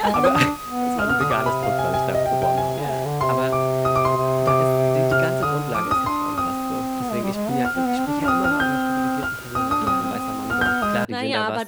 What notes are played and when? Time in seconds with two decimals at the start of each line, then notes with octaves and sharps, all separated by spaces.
0.04 G#3 G#5
0.14 B3 D6
0.24 C4 D#6
0.35 D4 D#6
0.67 B3
0.98 G#3 F6
1.09 B3 F6
1.20 D3 D#6
1.30 C3 D6
1.46 B5
1.63 F5
1.79 G#5
1.94 G#5
2.15 D#5
2.26 C3 G5
2.42 G5
2.58 G#5
2.79 D3
2.89 C3
3.05 D3
3.21 C3 C6
3.52 D6
3.85 D#6
3.96 D6
4.05 C6
4.16 C3
4.47 D6
5.11 F6
5.43 D3 D#6
5.75 F3 D6
5.85 D4
5.91 C4 D#6
6.06 D4 C6
6.38 C4 D#6
7.01 B3
7.12 G#3
7.23 G3
7.33 G#3
7.49 B3
7.65 F6
7.75 C4
7.86 B3
7.96 C4
8.07 D4
8.21 D4
8.24 F6
8.28 C4 D#6
8.44 F6
8.51 D4
8.60 C4 G6
9.23 F6
9.55 C4 D#6
9.71 D4 D#6
9.87 C4 D#6
10.02 C4
10.12 B3
10.18 C4
10.50 B3 F6
10.61 G6
10.66 F6
10.82 G#3 D#6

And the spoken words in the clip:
Aber es war ein veganes Produkt, was ich da beworben habe. Ja. Aber da ist die, die ganze Grundlage ist ja Frauenhass. So. Deswegen, ich bin ja, ich spreche ja immer noch aus einer privilegierten Person, weil ich ja noch ein weißer Mann bin. Klar, die sehen Naja, da aber was.